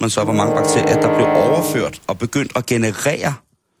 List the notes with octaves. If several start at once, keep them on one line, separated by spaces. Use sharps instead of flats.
G#2 D3 D#3